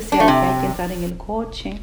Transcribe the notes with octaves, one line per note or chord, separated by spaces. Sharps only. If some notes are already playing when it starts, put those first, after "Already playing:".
D4
A3
C3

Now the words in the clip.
sea el que hay que entrar en el coche.